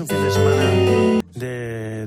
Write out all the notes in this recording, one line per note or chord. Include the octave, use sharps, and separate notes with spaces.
G2 B4
G2 A4
C4
F#3 D#4
A2 B3